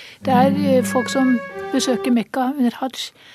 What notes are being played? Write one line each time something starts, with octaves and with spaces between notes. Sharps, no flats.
G#2 F3 G3
C#5
G4